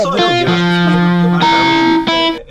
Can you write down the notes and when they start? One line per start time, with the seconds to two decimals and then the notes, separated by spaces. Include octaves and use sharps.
0.19 F4
0.48 F3
1.42 E4 A#5
2.08 E4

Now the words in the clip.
é só eu muito que boa. acho que não ter mais da Reno é, é-